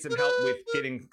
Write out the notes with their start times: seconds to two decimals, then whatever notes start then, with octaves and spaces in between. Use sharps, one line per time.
0.09 A#4
0.16 B4
0.67 A#4